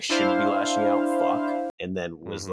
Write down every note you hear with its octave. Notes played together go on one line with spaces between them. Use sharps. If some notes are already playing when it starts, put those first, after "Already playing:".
D4 E4 C5 F5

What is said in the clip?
shouldn't be lashing out. Fuck, and then was mm-hmm.